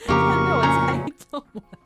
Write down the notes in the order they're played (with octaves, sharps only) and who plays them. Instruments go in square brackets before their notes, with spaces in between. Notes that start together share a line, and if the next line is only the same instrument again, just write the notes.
[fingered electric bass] F2 C#3 [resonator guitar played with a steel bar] A#3 G4 A#5 [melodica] A#4 C#6
[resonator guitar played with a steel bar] A#2 C#4 A#5